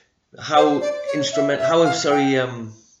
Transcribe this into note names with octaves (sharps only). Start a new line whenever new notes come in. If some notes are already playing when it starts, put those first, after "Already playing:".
C5
D5
C#5
E5
E5
F5
G5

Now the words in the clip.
how instrument, how sorry, um,